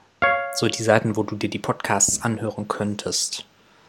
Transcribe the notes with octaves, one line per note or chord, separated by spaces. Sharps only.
C#5 F5